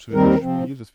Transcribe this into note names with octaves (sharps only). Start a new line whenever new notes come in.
D#2 D#3 G3 C4 A#4
C3 F3 C4